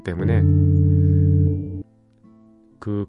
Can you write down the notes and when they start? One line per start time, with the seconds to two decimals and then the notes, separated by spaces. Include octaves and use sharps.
0.20 F#2 D3